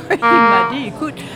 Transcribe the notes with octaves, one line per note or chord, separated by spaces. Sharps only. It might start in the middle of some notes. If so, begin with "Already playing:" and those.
A#3